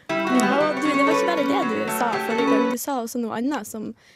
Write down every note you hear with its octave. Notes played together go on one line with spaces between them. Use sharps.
G3 E4
F#4
B3
G4
G3 G4
C#5
C#4
C#5
A4
G3 B4
C#4
F#3
A3
F#3 G4
A4
C#4
B4